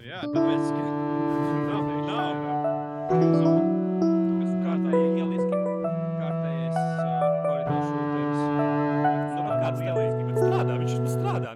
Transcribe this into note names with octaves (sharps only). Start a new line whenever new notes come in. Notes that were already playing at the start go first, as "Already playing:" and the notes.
D4
D3 E4
F#5
E5
E3 F#4
E4
D4
E4
F#3
E4
B4
B4
D5
B4
E3 E5
E5
F#5
E5
D5
D5
D3 F#5
E5
F#5
B2 E5
A4
A4
F#4